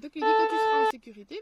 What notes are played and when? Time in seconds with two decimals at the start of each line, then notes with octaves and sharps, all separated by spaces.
0.23 A4
0.53 A4